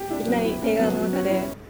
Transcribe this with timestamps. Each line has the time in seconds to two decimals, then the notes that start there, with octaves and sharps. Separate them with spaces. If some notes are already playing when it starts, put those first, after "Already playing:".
Already playing: G4
0.10 D4 E4
0.27 F#3 B3
0.45 E4
0.62 A#3 C#4
0.79 F#3 B3
0.96 F#3
1.13 C#4
1.30 E4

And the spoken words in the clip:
いきなり映画の中で